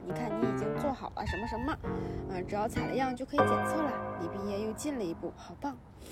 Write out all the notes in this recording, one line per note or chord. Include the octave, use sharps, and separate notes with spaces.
D#3
E4
C3
D3
D#2
A5 A#5
A2 C#3 F#3 A#3
G#1 D#3 B3 F#5 D7
G#1 G#3 C5 F#5 D6 G6